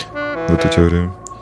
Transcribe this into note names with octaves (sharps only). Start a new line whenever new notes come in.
D4
E3
E3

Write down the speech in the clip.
в этой теории.